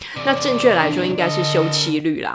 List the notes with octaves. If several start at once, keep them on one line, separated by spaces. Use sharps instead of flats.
E2 C3 D5
E3 D4
D3 A#4 D#5 A5